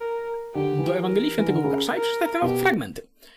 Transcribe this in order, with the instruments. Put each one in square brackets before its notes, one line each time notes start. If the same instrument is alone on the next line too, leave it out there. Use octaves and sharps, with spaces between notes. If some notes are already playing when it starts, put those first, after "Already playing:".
Already playing: [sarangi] A#4
[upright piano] D3 [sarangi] G4
[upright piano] E3
[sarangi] A#4
[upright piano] E3
D3
C#3
[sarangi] A#4
[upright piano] B2 [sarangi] G4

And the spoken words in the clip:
do Ewangelii Świętego Łukasza i przeczytać te fragmenty.